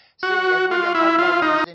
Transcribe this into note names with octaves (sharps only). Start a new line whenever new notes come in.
F#4
F4
E4
F4
D#4